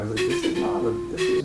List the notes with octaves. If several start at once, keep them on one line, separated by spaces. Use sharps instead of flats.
F#4
F4
E4
F4
F#4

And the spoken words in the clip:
was like, "This is not a. This is